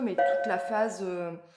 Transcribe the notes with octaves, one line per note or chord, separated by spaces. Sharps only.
C#5 F5